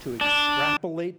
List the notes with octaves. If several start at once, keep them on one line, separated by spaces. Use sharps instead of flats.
D4